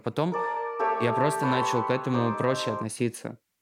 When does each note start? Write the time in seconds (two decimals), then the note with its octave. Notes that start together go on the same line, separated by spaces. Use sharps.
0.32 A#4 D5 A5
0.79 A3 G4 A4 C#5
1.43 B4 C#5 A5 C6
2.13 D#4 C5 D5